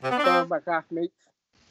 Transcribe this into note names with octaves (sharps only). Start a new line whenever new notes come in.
C3
B3
D4
C4